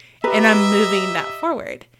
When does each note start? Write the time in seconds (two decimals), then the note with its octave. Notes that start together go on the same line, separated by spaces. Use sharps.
0.24 G4 B4 D#5 E5 A#5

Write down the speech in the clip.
And I'm moving that forward.